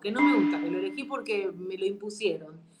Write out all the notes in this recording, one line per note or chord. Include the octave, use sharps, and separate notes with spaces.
D4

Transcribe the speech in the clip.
que no me gusta, que lo elegí porque me lo impusieron,